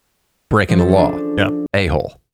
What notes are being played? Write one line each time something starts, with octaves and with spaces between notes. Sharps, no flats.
F3
A4
C#4
D4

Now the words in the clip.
breaking the law. Yeah. A hole.